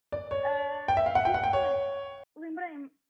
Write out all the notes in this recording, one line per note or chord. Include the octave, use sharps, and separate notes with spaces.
D5
C#5
G5
E5
F5
F#5
G5
F#5
G5
C#5